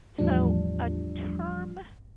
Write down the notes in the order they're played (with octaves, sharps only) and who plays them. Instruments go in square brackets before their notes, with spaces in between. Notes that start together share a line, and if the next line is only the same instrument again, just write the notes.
[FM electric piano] E2 A2 F3 G3 D4